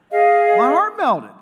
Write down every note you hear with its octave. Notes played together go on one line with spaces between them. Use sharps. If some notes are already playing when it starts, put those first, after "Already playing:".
G#4 D#5 F5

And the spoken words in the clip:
My heart melted.